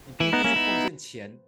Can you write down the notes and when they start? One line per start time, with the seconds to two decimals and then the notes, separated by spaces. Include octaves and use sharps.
0.20 E3 E4
0.33 B3 D#4
0.44 A#3 C#4
0.56 B3 D#4